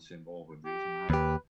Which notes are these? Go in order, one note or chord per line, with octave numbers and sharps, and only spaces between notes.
G4
D#2 G4 B4